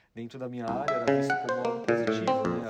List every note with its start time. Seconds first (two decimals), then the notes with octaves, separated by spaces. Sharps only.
0.68 C2
0.88 E5
1.08 C#3
1.30 F#5
1.49 C5
1.65 A#3
1.88 A#2
2.07 A2
2.28 C4
2.45 F2